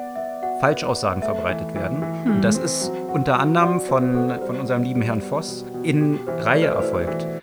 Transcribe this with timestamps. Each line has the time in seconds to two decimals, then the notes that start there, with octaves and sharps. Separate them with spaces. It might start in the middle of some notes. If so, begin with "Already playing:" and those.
Already playing: B3 D5 F#5
0.16 B3 E5
0.42 F#4 F#5
0.69 B4
0.96 B4
1.22 A3 E5
1.49 E3
1.76 E3
2.02 E3
2.29 E3
2.55 C4
2.81 F#3
3.09 F#4
3.35 F#3
3.61 F#4 D5
3.89 C4 B4
4.15 F#4 A4
4.41 G3 C5
4.67 G3
4.95 G3
5.21 B3
5.48 B2
5.74 B2
6.01 G4
6.27 E3 C5
6.54 A3 D5
6.62 C5
6.72 B4
6.80 E4 C5
7.07 E3